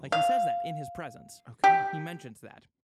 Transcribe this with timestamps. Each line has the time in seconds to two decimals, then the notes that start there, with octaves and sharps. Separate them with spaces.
0.12 F5
1.64 G4